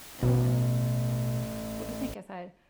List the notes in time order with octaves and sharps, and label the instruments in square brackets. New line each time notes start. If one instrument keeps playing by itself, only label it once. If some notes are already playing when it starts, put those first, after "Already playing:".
[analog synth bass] A1 [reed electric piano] B2